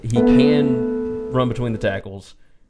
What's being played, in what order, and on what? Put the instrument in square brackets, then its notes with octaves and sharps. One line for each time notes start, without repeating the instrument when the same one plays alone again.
[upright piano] A3 B3